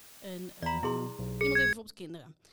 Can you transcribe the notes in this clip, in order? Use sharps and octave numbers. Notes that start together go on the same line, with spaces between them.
E2 D5 A#5 B5
B2 E4 G#4 C6
B1
G#4 C#7
G#6